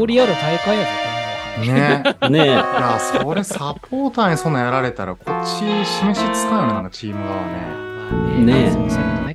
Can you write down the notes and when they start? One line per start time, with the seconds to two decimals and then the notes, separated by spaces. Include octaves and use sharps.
0.16 D#4 D5 F5
2.47 C4 F#4 C#5 D#5
4.27 F#4
5.27 F3 F#4 A4
5.67 A#3 C4 G#4 A4
6.17 A3 E4 C5
7.10 D#4 E4
7.69 F#4
8.11 F1 A#1 A4
8.51 A3 A#3 D#4
8.87 A3 C#4 B4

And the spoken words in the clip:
誇りある大会やぞ、天皇杯。ね え、ねいや、それサポーターにそんなんやられたら、こっち示しつかんよね、なんかチーム側ね。まあねねあそう、そういうことね。